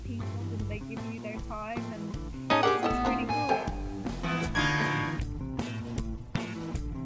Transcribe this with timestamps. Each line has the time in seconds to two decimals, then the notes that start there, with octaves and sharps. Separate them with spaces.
0.05 G2
2.50 C#4 D#4 G#4 C#5 A5 D#6
2.63 C4 D4 G4 G#4 A#4 F#5 G5
2.83 B3 E4 A4 D#5 G5 E7
3.05 A#3 C4 D4 F4 A#4
3.29 G#5
3.49 G#1 G4 A4 G5
4.23 E3 B3 E4
4.55 B2 D3 D4 D#4 F4 G#6